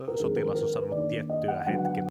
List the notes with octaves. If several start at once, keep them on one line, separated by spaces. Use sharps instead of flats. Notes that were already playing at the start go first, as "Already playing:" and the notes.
A#4
F2 D#3 G#3 D4 G#4
A#4
A#4
B4
D#3 A#3 D4 D5
D#5
F#5
D3 F#3 B3 D4 F#5
F#5